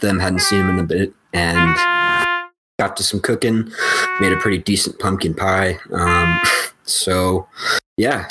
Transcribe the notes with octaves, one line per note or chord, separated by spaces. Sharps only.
G#4
G4
F4
F#4
F4
F#4
F4